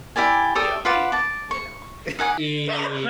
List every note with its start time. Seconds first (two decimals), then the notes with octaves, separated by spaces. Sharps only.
0.16 E4 G4 D5 G#5
0.55 G4 A4 D5 D#6
0.85 F4 B4 F#5 D6
1.12 A5 D6
1.51 C#6
2.19 D#4 F#5 G#5 D6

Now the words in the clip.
Y yo, bien, bien la Majo. Y.